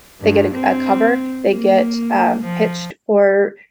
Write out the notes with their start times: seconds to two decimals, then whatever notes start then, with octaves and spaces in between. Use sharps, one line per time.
0.21 G2
0.54 C4
1.49 A#3
2.41 F3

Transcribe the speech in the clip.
they get a, a cover. They get um, pitched for